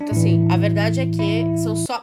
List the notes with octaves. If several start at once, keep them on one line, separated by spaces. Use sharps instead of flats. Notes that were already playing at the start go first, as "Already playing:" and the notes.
D4
A2 E3 E4
E4